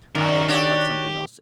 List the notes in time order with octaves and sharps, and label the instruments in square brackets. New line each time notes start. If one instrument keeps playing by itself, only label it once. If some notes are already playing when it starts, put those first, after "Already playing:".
[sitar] F#2 [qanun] D#3 [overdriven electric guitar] F#4 A#4 [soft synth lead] D5
[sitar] D4 F#4 C#5 [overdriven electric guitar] G4